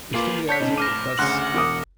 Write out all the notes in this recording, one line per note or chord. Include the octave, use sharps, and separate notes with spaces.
A#3 F4 G#4 B4 D6 C7
C#5 A5 G6 B6
A2 C4 C#4 D#4
D6 F6 A#6 D#7
D2 C#3 F#5 C6 F#6
E1 D6 D#6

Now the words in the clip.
Ich finde ja so, dass